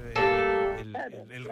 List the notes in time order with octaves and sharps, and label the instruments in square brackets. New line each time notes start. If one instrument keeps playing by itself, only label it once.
[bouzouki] G3 A3 A#3 A4